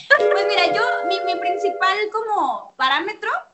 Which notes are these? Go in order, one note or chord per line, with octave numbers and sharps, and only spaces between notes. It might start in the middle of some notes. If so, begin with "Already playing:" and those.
G#4 B4 D5 F5